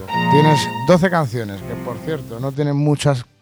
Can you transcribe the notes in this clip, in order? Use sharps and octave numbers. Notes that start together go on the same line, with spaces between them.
A#2 F3 G#3 A#5
C2 C3 F3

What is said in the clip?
Tienes 12 canciones que, por cierto, no tienen muchas,